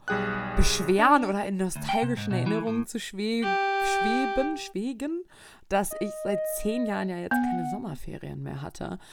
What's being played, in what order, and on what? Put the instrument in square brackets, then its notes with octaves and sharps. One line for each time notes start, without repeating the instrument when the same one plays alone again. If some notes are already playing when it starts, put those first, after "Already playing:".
[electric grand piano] B1 G3 G#4 G5 F#6
D4
[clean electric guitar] D2
G5
C3
G#2
B2
E3
A2
[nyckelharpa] G4
[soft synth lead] D#5
[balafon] B3 [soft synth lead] F#5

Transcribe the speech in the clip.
beschweren oder in nostalgischen Erinnerungen zu schweben schweben, schwegen, dass ich seit zehn Jahren ja jetzt keine Sommerferien mehr hatte.